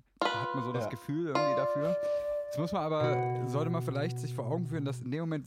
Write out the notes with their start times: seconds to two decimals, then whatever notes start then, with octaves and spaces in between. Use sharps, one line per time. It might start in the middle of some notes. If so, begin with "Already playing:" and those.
0.21 F4 B4
1.35 F4 D5
3.00 B2 F#4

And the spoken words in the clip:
hat man so das Ja. Gefühl irgendwie dafür. Jetzt muss man aber, sollte man vielleicht sich vor Augen führen, dass in dem Moment,